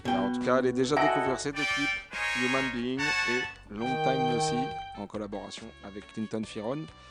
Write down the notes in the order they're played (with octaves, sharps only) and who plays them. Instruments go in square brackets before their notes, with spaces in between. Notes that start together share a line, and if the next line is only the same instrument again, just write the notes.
[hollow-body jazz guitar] B2 G5
[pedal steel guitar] E4 A4 D#5 [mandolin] F#4 [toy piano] E5 G#5
[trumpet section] G3 D5 G5
D#4 A#4 C5 C#5 D#5 G#5
B3 F#4 C#5 F#5 A5
[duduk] D#3 [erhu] G5